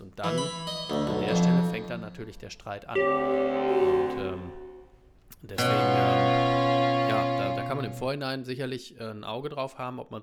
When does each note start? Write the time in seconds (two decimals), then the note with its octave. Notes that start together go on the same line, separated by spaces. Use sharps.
0.24 E3
0.38 B5
0.67 D#5
0.90 D2
1.07 B1
1.29 F2
2.95 D2 C4 G4 C#5
3.69 F#4
5.58 B2 C#4 F4